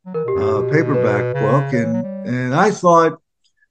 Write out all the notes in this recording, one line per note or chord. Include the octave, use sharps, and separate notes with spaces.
F#3
E3 A#4
B2 G4
F#2
G2 G4
B2
B4
C#3
C#3 C#5
E3
F#3
G3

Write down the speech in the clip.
uh, paperback book, and and I thought